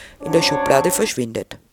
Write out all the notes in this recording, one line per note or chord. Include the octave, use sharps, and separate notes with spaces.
F3 F#3 C#4 D4 C#5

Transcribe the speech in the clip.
in der Schublade verschwindet?